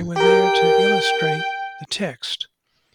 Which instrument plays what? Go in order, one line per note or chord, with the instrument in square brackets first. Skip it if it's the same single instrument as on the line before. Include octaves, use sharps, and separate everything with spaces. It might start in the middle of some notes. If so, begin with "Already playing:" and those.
[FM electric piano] G4 A#4 [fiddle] G5